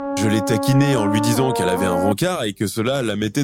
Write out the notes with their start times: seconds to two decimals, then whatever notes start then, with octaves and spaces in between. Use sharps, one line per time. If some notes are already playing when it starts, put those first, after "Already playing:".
Already playing: C#4
0.92 D4
1.35 A#3
1.77 C#4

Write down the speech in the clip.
Je l'ai taquinée en lui disant qu'elle avait un rencard et que cela la mettait